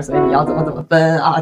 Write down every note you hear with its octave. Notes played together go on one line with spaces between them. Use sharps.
E2 B2 E4 F#4
D#4 F4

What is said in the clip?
所以你要怎么怎么分啊？